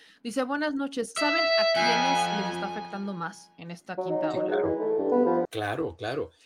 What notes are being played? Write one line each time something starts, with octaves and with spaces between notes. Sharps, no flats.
E5
F2 G#5
F#3
D#4
D#4
F#3
G#3
E3
A3
G2
B3
F3